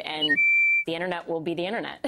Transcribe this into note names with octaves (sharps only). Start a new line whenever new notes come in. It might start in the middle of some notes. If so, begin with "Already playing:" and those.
F#7
A#6
D7